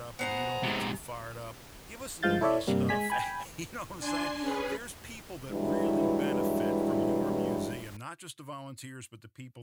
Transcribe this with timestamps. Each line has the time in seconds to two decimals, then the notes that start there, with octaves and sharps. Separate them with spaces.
0.19 B3 G#4 C5 F#5 A#5
0.63 G#2 C3
2.23 G2 F3 G#3 F5 G6 A6
2.41 E4 A4 C#5 D5 E5
2.67 G2 C3 G3 A#3
2.89 G#3 G#5 B6
3.10 G5 G#5 B5
3.99 D4 G#5 C6 C7
4.40 C#4 G#4 B4
5.51 G2 E3 F#3 G#3 E4